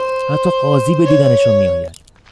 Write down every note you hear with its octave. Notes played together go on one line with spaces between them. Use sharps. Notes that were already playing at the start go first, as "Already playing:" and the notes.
Already playing: C5
C#5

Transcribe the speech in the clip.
حتی قاضی به دیدنشان میآید.